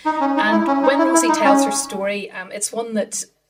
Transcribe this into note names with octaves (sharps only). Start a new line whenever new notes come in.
D#4
C#4
D#4
E4
C#4
D#4
E4
E4
D#4
C#4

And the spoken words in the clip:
And when Rosie tells her story, um, it's one that